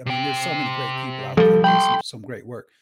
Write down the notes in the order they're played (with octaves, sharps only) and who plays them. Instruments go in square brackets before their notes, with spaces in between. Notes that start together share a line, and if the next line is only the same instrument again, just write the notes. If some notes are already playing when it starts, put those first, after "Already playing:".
[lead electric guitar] C3 G5
[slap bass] F3 G3 [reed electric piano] A4
[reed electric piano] G5 [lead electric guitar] B5 C6